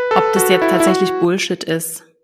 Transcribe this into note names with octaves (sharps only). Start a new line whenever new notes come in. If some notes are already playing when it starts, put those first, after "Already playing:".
Already playing: B4
A4
F#4
E4
E4
F#4